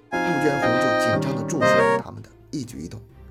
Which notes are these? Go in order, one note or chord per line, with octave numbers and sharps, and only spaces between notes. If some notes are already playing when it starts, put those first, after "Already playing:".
F3 C4 D#4 F5 G#5
F3 C4 D#4 D#5 G5
D#3 G3 C#4
C3 G3 A#3 C5 D#5
A#4 C#5